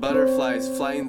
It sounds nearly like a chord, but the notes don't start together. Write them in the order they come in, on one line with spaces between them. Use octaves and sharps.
C#5 C4 C5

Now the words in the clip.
butterflies flying